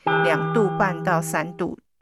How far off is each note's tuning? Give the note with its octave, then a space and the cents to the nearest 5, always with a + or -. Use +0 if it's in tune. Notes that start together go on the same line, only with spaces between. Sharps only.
E3 -30 G4 +30